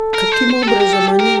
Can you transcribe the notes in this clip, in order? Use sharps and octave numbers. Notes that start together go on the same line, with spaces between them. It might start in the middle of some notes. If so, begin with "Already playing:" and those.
Already playing: A4
A#4
C5
C5
A4
G4 A#4
A#4
A4
A#4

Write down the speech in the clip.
Каким образом они